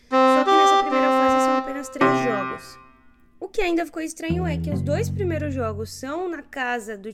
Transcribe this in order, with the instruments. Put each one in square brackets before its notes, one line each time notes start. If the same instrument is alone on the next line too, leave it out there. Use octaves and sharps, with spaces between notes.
[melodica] C4
G4
C4
[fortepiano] C3
[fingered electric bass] E2
F#1